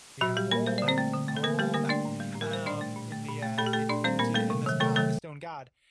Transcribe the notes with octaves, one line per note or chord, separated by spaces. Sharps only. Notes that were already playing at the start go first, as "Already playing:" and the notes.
A#2 F#3 F#4
G3 G4
A#2 A#3 A#4
G3 C5
D3 D5
C4 C5
A3
D3
A3
A4
D3 A#3 A#4
G3 A3 G4
D3 A#3 A#4
A3 D4 D5
A2
G3
A2
A#4
G3 C5
A#2 D4 D5
A3
A#2
A3
A#2
A3
A#2 A3 A4
G4
A3 A4
A#2 D4 D5
G3 C4 C5
A#2 A#3 A#4
G3 A3 A4
C3
D#3 F#3
C3 A3 A4
D#3 F#3 A3 A4